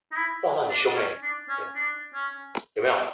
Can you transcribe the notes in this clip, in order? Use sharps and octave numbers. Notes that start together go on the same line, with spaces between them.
D#4
E4
D4
C#4
D4
C#4
D4
C#4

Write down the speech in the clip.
哇，那很凶诶、有没有